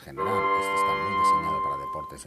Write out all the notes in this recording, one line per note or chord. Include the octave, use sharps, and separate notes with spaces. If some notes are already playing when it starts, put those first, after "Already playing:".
G2 C6